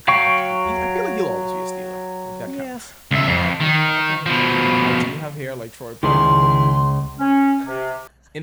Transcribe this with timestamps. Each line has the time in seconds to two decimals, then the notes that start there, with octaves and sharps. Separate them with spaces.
0.08 F#3 F5 G5 C#6
3.11 C#2 E5
3.27 F2
3.61 D#3
4.26 B2 F3
6.03 C#2 D#3 E4 G#4 C6
7.20 C#4
7.66 C3